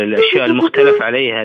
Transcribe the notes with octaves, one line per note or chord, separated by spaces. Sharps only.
A4
F#4
E4
E4
G#4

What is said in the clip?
الأشياء المختلف عليها